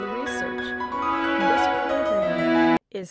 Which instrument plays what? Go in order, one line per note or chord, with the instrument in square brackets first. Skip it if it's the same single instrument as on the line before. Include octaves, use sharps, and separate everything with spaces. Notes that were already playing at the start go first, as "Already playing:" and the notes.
Already playing: [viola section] B3 F#4 B4 [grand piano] D#6 E6
[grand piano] G#6
G#6
B5
[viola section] C#4 E4 B4 [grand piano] C#6
[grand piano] D#6
E6
F#6
G#5
F#5
D#5
D#5
[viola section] E3 B3 E4 B4 [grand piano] E5
[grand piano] E5
G#5